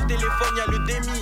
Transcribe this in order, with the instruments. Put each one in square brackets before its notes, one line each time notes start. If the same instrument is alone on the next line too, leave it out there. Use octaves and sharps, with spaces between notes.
[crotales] D6 D#6 F#6 G6 D7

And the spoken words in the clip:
le téléphone, y'a le démi.